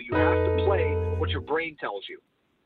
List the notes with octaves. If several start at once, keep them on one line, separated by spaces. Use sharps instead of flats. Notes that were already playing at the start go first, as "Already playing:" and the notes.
F2 D#4 A4 B4
C2